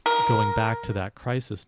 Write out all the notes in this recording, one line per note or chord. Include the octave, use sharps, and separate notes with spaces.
A#4